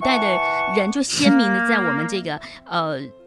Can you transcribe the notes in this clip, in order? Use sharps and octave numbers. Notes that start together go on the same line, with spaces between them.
E3 F#5 A5 C#6
A#3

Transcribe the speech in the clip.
代的人就鲜明的在我们这个呃